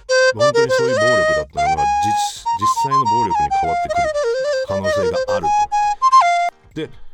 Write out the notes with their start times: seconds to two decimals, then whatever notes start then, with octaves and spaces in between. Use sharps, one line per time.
0.09 C5
0.39 D5
0.54 A#4
0.69 C5
0.79 A#4
0.88 C5
0.98 D#5
1.57 F5
1.66 G5
1.77 G#5
2.46 A#5
2.61 C6
2.76 A#5
2.91 C6
3.05 A#5
3.30 A#5
3.35 G#5
3.50 G5
3.64 F5
3.89 D#5
3.94 F5
4.04 D#5
4.14 D5
4.24 A#4
4.34 C5
4.44 D5
4.53 C5
4.68 D5
4.83 D#5
4.93 D5
5.03 A#4
5.13 C5
5.27 C5
5.43 G#5
5.72 G#5
6.02 C6
6.12 C6
6.21 F5